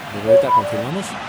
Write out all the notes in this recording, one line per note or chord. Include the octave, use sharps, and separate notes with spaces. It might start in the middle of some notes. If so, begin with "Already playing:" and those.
C#5
B5
D5